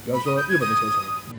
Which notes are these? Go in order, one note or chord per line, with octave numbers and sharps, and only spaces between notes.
B5
D#6
G6
G#6
D#6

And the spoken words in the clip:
比方说日本的球场，